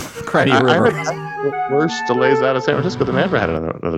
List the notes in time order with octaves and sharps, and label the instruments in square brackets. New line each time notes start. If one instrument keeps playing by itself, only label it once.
[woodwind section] A#4
C#4
G4
D#3
G#5
G#5
G#4
F#5
A#3
A5
A4
[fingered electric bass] B2
G1
B1
F#3
E1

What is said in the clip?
Credit I, I River. had I worse delays out of San Francisco than I ever had out of the